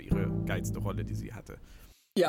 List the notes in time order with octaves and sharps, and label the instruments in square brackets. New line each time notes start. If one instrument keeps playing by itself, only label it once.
[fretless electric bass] A1 G#2 E3 G3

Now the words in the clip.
ihre geilste Rolle, die sie hatte. Ja.